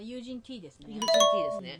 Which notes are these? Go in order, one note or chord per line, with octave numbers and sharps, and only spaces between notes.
B5
E5
D5
C#6